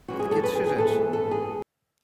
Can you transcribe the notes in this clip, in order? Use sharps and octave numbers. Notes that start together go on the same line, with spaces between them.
F#2 E3 G#3 F#4
G#4
A4
B4
G#4
G#4
G#2 E3 B3 A4
A4
G#4